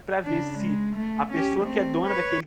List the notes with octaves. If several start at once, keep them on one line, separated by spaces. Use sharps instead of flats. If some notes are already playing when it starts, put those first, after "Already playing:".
C#3 D4
G#3
A3
C#4 G4
A3 C4
B4 C#5